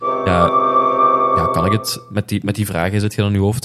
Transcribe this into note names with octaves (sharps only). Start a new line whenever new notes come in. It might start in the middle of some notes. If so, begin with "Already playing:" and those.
C#2 C3 C4 C#6 D6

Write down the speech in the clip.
Ja, ja, kan ik het? Met die, met die vragen zit je dan in je hoofd.